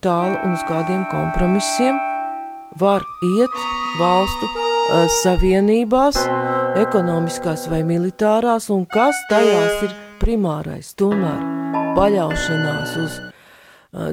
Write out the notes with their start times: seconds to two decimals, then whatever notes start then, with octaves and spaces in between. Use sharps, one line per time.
0.19 D4 E4 F#4 E5 G5
2.88 D6 D#6
3.52 B3 A#5 C#6
4.55 A#4 G#5 A#5
6.15 B2 C4 B5 C6
8.90 F#5
9.29 G#3
11.12 E3 C#4
11.73 D#5 A5 B5
12.31 B1 D4 F#6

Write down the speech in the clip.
tālu un uz kādiem kompromisiem var iet valstu savienībās, ekonomiskās vai militārās, un kas tajās ir primārais. Tomēr paļaušanās uz uh,